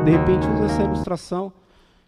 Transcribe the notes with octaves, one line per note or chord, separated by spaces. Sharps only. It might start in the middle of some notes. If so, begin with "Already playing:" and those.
Already playing: F#1 D#3 G#3 F#4
D#2
C#4
A#3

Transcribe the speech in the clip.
De repente, uso essa ilustração.